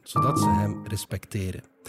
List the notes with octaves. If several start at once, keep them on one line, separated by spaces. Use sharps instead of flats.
D#3 D6
D6
G#2
A#5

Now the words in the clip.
zodat ze hem respecteren.